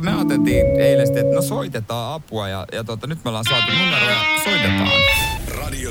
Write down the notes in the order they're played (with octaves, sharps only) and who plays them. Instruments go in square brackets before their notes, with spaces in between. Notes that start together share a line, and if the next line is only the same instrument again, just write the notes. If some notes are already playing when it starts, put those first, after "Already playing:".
[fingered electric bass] E3 [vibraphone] A3 D4
[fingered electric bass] G#1 D#2 B2 [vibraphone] B4 C#5
[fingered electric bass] C#3
[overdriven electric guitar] F4
C4
G#3
D#4
D4
G2
C#5
A5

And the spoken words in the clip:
me ajateltiin eilen sitten, että no soitetaan apua ja, ja tota, nyt me ollaan saatu numero ja soitetaan. Radio